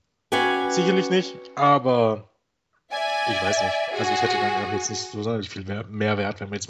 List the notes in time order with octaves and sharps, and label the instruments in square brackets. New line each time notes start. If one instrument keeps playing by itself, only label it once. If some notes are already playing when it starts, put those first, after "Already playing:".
[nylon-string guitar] C#4 F#4 B4 D5 G5 G#5
[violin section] D5 E5 G#5
F#4 G#4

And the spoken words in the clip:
Sicherlich nicht, aber ich weiß nicht. Also es hätte dann auch jetzt nicht so sonderlich viel mehr, Wert, wenn man jetzt